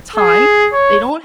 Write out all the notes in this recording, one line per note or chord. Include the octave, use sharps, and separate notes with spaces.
G#4
C#5